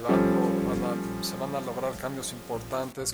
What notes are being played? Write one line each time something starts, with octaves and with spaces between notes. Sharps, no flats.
F3 G3 C#4 A4